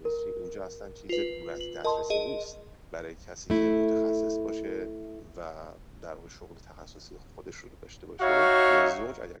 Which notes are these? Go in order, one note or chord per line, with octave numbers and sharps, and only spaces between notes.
A#4
F4 B4
F#7
A#4 D#5 A5 C6
G#4 D#5
A3 E4
D#4 F#4 C#5 E5 F5